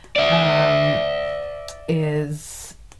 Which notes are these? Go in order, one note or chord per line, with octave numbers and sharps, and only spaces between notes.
D5 E5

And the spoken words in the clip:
um, is